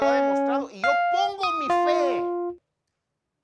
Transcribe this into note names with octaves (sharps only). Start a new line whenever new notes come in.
C#4
F5
D#6
F4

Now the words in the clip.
lo ha demostrado y yo pongo mi fe